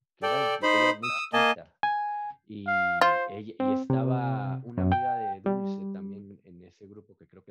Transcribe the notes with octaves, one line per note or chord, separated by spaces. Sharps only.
A4 D5 G5
D#4 C5 B5
D#6 E6
A#3 D#5 G#5 A5
G#5
F5
F4 C5
C4
C3
F#2
G5
G3